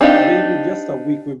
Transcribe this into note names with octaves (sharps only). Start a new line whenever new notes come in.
C4 D4 D#4 G4 F5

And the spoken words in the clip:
maybe just a week. We've